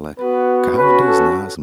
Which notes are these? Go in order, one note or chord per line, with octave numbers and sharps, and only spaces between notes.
B3 F#4 B4
C#4 F#4 B4
A4